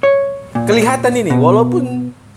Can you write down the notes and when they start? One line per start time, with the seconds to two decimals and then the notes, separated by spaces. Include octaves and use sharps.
0.03 C#5
0.55 A#2
1.30 B2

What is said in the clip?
Kelihatan ini, walaupun